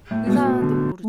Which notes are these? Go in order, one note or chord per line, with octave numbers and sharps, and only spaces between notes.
A2
B2
B2
D3